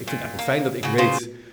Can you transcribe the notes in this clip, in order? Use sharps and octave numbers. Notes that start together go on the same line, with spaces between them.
A#2
A#3
C#3 F#4
C#3 F4 G#4 C5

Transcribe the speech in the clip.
Ik vind het eigenlijk wel fijn dat ik weet